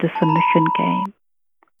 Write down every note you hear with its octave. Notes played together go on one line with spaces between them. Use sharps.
A5
B5
A#5
B5